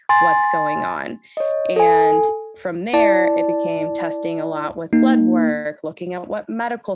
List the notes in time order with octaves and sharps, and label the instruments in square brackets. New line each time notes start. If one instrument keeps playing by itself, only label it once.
[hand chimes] G#5 C6 A6
C#5 D#5
A4 G#5
[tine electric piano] E4 D5 A5
A#3 D#4